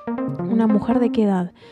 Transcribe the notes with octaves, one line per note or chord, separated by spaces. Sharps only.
A#3
C4
C#3
F3
G3
G#3
C4
C4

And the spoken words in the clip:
Una mujer de qué edad?